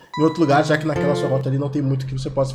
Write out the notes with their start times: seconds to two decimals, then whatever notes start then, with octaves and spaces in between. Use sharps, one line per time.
0.14 B5
0.50 D#3
0.96 F3 A4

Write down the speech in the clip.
em outro lugar, já que naquela sua rota ali não tem muito que você possa